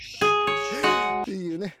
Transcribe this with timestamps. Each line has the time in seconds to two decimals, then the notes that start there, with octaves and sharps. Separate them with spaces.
0.21 G#4
0.47 C#5
0.83 G#3 F#4 F#5